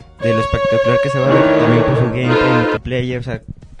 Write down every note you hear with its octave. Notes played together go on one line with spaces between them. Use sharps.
C#5
D#3 E3 A3 D4 C#5
D#4 F4 A4 B4 C5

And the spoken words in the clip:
de lo espectacular que se va a ver, también por su gameplay, multiplayer, o sea,